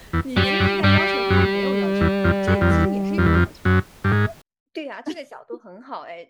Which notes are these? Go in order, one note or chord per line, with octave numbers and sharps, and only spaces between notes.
E2
F#2 G3
F#2
G2 G3
F#2
E2
F2
F#2
F2
E2
F2
E2
F2
F#2
G2
G#2